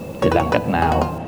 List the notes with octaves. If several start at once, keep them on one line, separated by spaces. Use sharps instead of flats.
C#5
B4
C#5
B4
G#4
F#4
F4